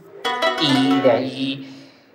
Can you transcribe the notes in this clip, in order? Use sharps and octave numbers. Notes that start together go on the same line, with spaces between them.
B3 F#4 F#5
E4 E5
F#4
F#4 F#5
D4
F#4 F#5
A3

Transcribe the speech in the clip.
y de ahí